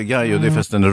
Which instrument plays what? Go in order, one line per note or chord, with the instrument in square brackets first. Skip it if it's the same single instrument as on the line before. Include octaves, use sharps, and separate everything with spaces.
[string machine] D#3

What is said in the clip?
Gaio, det är förresten